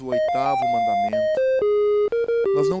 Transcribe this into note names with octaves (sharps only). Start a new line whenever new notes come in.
D#5
F5
G5
F5
D#5
C5
G#4
A#4
A#4
G4